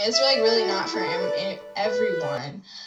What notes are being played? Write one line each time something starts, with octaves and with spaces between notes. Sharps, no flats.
E5
D5
A4
F#4
E4
E4
A4
B4
D5
B4
D5